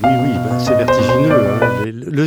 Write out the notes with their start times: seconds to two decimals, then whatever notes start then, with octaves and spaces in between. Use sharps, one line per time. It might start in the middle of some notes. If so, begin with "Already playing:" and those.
0.04 B2 F5
0.19 B2
0.35 B2
0.51 B2
0.67 B2 D#5
0.82 B2
0.88 C5
0.99 B2
1.09 C5
1.14 B2
1.30 B2 D5
1.46 B2
1.61 B2 B4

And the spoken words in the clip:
oui, oui, ben c'est vertigineux. Hein. le